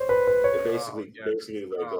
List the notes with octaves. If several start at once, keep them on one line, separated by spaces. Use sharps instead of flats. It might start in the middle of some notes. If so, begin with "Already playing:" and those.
Already playing: C5 C#5
B4
B4
C#5